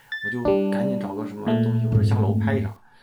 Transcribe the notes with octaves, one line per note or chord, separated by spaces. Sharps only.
A6
G3 D4 E4
A#2 A3
F2 G#2